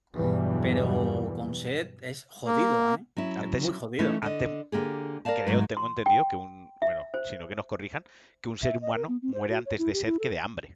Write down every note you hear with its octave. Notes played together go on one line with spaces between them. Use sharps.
E2 G2 B2 E3 F#3 G3
A#3
F#3 C#4 E4
E3 A3 C#4 D#4 E4
D3 D#5
D3 A#3 G4 G#4
A#4 C#5 D5 F5 A5
G#2 F#3 A3
C6
G5
E5
C5
E5
D#5
A#4
B3
C4
C5
F#4
C#5
E4
G4
E4
A4